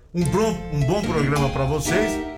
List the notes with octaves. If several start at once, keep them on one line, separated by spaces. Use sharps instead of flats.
F3 A4
E5
D#2 A#2 A#3 B3 D#4 A#4
G#4 F5 G5 G#5
A3 D#4 G4 A#4 E5 F#5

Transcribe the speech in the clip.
Um bom, um bom programa para vocês.